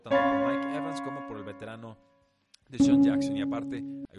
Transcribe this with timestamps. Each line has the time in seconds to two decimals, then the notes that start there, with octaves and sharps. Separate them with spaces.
0.11 C#4 C#5 F5 B5 C6 A6
2.80 C#4